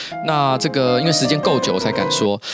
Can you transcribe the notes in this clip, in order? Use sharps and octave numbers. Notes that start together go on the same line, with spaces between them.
E3 F5
E3
G#3
C4
D4 F5
D#3 D#5
F#3 D5
B3 C5
C#4 B4
C3 A#4
C5
D#3 B4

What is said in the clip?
那这个因为时间够久，我才敢说。